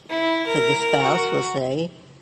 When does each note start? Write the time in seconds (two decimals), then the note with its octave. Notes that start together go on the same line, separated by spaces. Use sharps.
0.10 E4
0.47 A#4
1.02 F#4